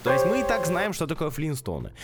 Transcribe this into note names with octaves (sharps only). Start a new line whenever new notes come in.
G4 C5 C#5